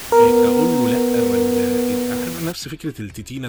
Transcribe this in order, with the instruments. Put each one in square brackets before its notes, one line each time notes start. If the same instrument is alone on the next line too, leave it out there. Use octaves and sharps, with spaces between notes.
[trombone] B3 [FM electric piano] A#4